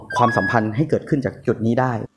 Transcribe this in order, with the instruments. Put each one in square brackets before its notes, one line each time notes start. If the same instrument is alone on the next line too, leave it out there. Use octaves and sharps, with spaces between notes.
[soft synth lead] G6
B5
C#6
G#6